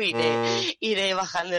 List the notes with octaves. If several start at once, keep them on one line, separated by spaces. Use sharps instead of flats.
A#2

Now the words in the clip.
iré, iré bajando